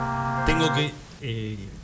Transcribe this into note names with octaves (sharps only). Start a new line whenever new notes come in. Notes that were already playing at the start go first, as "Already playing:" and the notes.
Already playing: C3 A#3
C5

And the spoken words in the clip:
tengo que, eh,